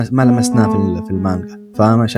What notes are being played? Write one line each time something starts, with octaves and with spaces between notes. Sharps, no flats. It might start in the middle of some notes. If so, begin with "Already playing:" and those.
B3
A3
G#3
B3